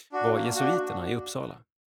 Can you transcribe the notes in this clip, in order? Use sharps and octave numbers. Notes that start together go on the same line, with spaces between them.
D4 F#4
A#3
D4 F#4